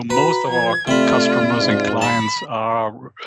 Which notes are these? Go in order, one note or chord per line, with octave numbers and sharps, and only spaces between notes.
F#4 B4 A#5 B5
F3 G#6
C3 A3 F4 D5 B5
G#2
A5 B5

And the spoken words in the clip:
most of our customers and clients are